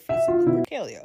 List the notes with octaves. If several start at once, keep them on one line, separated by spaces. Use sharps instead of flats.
E5
F4
B2 E4